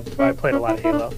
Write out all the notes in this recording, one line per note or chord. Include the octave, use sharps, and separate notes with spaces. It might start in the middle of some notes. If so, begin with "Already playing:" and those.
C#4
C#4
E4
E4
D4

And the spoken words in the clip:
I, I played a lot of Halo.